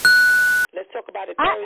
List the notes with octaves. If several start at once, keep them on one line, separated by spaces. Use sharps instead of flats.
F#6